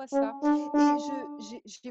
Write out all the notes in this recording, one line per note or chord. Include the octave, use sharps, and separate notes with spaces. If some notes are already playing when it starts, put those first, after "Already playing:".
C#4
D4
D4